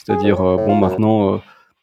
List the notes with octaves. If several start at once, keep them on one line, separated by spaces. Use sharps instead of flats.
G#4
F2
C#4
A2
F4
F#2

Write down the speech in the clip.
C'est-à-dire, bon maintenant,